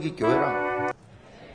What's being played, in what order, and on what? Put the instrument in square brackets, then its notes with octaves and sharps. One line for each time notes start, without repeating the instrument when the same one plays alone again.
[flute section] D4 F#4 B4 F#5 [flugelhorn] E4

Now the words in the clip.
게 교회라.